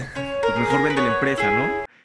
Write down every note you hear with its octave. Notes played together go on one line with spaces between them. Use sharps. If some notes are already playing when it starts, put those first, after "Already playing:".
C#4 C#5
A#4
G#4
A#4
B4
B3 C#5
E4 G#4